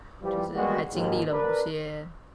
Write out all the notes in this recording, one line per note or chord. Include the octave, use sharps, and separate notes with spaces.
E3 F3 G3
G3 G#3 A#3 B3 F#4
D#2 G#2
D4 A#4 B4 D5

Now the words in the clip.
就是还经历了某些，